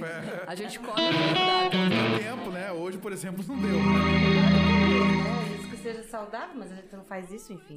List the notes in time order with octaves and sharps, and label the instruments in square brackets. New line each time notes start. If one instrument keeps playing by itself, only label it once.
[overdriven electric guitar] E4
D#3 E4
F#4
F#3
A#2 A3
[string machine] E2 G3 A#5 C#6 D#6 C7